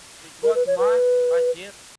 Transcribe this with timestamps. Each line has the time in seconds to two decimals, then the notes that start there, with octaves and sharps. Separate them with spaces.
0.43 A#4
0.55 B4
0.67 C#5
0.78 B4